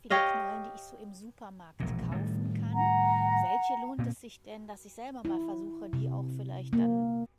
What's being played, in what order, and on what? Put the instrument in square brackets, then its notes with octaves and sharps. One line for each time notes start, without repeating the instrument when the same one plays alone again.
[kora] G4 C#5 D#5 F5
[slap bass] E1 A#1 A#2
A2 D#3 G3
[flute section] F#5 A#5
[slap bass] A#2 A#3 C4
[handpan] E4
C3
A#3